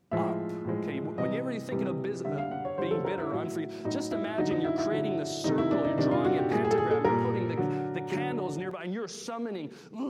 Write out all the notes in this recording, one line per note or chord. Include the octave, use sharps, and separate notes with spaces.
A2 F3 G#3 E5
A2 F3 G#3
C3 E3 G3 D#5
C3 E3 G3
D3 G3 E5
F5
F#5
C#5
D3 G3 C5
A4
A#4
E4
A2 F#3
A2 F#3 D#4
E4
D3 F#3 D#4
D#4
E4
E4
D3 F#3
C3 D#3 G3 D#4
E4
D4
D#4
C3 D#3 G3 D4
F4
F#4
G4
A#2 G3 G#4
G#4
A4
G#4
A4
A#2 G3 A#4
D3 F#3
D3 F#3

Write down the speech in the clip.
up. Okay, whenever you're thinking of biz, uh, being bitter or unforgiving, just imagine you're creating the circle, you're drawing a pentagram, you're putting the, the candles nearby, and you're summoning